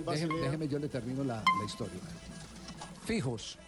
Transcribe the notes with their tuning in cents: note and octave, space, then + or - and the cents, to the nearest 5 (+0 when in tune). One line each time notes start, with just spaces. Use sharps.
C6 +45
C6 +0